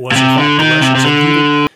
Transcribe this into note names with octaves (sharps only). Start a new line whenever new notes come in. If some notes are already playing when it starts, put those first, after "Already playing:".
A#2
C3
D3
D#3
C3
C3
D3